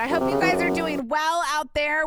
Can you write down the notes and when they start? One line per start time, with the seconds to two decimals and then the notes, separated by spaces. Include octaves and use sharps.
0.10 F#2
0.21 C3
0.31 C#3
0.41 E3
0.52 F#2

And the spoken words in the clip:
I hope you guys are doing well out there.